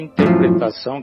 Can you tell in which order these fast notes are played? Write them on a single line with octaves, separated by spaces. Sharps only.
F#2 A2 F3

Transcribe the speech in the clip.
interpretação